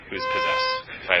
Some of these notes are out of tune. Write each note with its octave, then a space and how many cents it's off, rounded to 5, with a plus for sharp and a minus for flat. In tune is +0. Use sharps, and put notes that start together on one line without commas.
C5 -20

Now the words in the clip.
who is possessed by